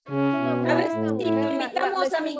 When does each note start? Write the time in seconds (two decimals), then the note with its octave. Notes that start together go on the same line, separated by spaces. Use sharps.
0.09 C#3 C#4
0.38 B2
0.67 E4
0.95 A2
1.24 A2 E4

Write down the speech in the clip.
Es un amor A ver esta si mujer. te la- la- invitamos,